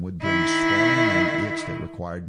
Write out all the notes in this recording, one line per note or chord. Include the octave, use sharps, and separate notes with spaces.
D#3 E4